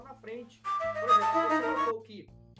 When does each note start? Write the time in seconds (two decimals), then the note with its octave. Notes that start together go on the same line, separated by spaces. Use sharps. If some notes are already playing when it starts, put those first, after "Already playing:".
0.65 D6
0.80 E5
0.94 D#5
1.08 D#6
1.21 A5
1.34 E4
1.49 D#4
1.62 A#4
1.76 C#6